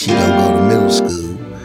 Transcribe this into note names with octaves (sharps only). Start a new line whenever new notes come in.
C3 G3 A#3 F4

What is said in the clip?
she gonna go to middle school.